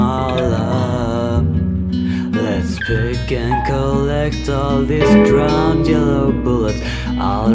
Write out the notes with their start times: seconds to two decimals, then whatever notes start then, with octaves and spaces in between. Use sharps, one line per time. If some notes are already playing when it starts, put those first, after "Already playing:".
0.18 B1 F#4 G#4 C6
0.35 C5 C#5 D#5 E5
0.50 A#2 D#3 D#4
0.71 G#2 F4 C#6
0.93 G1
1.36 D#2
2.81 G6
3.51 G#5
5.00 E3 D4 G#4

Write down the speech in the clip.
all up. Let's pick and collect all these drowned yellow bullets. I'll